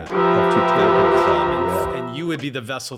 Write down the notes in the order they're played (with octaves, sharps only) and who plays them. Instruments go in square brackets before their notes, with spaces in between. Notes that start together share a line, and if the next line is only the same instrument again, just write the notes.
[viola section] F3 G4 B4 E5 A#5